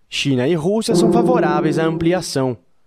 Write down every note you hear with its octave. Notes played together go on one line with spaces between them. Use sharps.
E3 F3 G3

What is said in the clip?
China e Rússia são favoráveis à ampliação.